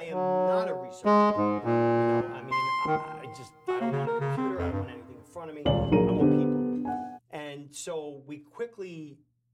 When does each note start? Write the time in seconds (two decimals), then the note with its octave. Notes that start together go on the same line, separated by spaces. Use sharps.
0.08 F#3
1.05 G#3
1.37 G#2
1.64 A#2
2.51 C6
2.86 D#3
3.68 F#4
3.81 A#3
3.92 C#3
4.07 A#4
4.20 C#3
4.38 C4
4.58 F2
4.72 G2
5.65 D#1 C#2 C#5 D5 G#5 F#7
5.92 A#1 F#3 A#3 G#4 A#5 D#7
6.19 D3 B3 D4 G4 C5
6.85 F#5 G#5